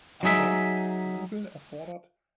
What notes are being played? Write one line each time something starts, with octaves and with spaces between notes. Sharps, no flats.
F#3 D#4 G#4 E5